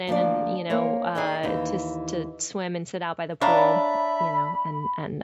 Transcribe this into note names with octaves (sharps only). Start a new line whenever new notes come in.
D2 F3 A#3 D4 D5
A#3 A#4 C5 C#5
D#4 G#4 A4 D5 D#5 G5
D#2 E3 D#4
D4 C#5 E5 F5 A#5 B5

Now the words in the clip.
in and you know uh, to to swim and sit out by the pool. You know, and and